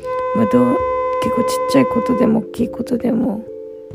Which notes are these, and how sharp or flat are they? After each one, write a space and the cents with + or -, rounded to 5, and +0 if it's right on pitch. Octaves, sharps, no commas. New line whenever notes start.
C5 -45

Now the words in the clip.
まあどう結構ちっちゃいことでも大きいことでも